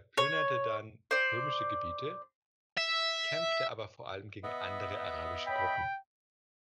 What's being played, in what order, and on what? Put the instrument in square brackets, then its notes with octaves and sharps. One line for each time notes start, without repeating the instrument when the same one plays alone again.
[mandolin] C#5
C5 D5
[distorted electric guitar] E5
[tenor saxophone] B3 [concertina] D#5 E5
[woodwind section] C#5 B5 [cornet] G5